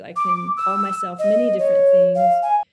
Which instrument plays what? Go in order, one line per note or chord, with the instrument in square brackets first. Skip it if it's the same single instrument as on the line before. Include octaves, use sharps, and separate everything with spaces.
[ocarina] D6
E6
D#5
C#5
F5
G#5